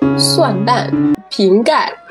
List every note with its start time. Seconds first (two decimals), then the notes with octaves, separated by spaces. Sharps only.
0.02 C#3 C#4
0.92 D3 D4